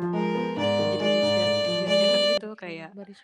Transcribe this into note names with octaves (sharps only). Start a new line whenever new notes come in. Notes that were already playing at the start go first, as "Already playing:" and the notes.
Already playing: F3
G#3 A#4
B3
G#2 D5
D#3
G#3 D5
G#2
A2
F3
G#3 D5
B3